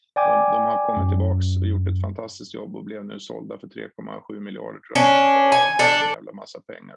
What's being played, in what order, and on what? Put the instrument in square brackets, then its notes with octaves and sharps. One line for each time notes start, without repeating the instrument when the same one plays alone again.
[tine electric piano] D5 G5 G#5 D6
F#2
[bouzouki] C#4 D4
G#5
D4 A4